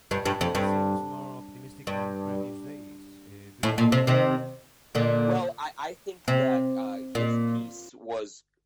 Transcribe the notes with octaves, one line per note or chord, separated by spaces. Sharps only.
G2
G2
F2
G2
G2
A2
A#2
C3
C3 D#3
A#2 D3
C3
A#2